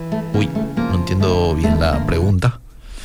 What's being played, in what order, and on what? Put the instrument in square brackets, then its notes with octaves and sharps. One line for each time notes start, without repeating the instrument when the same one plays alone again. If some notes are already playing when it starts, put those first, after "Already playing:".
Already playing: [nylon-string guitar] E3
A3
C#3 A#3
A3
F3 A#3
D3 A3
E2 A3
A#3
B2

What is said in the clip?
Uy, no entiendo bien la pregunta.